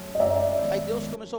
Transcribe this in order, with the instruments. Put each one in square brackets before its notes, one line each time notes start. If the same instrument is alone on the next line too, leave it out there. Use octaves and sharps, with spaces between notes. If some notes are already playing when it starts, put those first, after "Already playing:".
[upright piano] D#5
[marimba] F#2 [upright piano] D5 E5
[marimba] D#3 G#3 B3